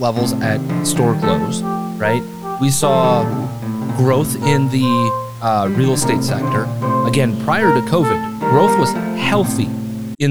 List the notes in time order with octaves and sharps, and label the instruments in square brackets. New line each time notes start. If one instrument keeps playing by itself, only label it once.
[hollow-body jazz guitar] A2 C3
C3 D#3
D3 F3
D#3 G3
[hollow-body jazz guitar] F3 A3 [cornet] A4
[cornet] G4
A#4
G4
[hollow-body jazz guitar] G3 [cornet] A4
[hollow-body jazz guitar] F3
D#3 G3
A#2
C3
A#2
A2
C3
A#2
D3
A2 C3
[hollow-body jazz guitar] A#2 [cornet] A#4
[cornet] C5
[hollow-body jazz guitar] G3
F3
D#3
D3
[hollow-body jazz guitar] A2 C3 [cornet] A#4
[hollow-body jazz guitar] C3 D#3
[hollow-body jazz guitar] D3 [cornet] C5
[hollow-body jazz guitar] C3
A#2
[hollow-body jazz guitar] A2 C3 [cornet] C5
[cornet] A#4
A4
[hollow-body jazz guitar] D#3 G3 [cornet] A#4
[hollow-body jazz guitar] G3 A#3
G3
F3 A3
C3
A#2
A2 C3